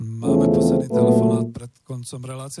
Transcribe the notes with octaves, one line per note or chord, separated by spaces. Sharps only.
E2 C#3 F3 A3 C#4
C4
A#2 F#3 A3 B3